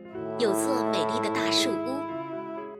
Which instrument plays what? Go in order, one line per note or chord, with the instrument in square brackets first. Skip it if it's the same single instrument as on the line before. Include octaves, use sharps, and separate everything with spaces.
[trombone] A2 [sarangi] E4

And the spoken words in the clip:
有座美丽的大树屋。